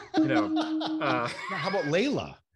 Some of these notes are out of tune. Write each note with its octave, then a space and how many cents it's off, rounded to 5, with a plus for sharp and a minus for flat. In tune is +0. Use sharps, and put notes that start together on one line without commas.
D#4 +15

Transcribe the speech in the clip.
You know. Uh, how about Layla?